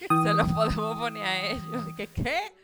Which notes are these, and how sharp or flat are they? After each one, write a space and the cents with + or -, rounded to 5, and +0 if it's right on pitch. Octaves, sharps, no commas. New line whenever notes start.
E3 -25 G5 -20 D#6 +0